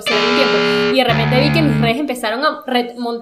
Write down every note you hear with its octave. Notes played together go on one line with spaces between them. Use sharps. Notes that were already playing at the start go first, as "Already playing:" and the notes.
G#4 D5
D2